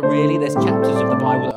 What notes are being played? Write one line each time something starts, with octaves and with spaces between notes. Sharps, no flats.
D3 A3 D4 C5
A2 G3 C4 G4
A4
C5
D5
C3 A3 D4 D5
A5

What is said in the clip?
really. There's chapters of the Bible that